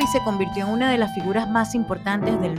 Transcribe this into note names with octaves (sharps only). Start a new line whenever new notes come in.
A3 G5 B5
D#1 F#3 E4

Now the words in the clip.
y se convirtió en una de las figuras más importantes del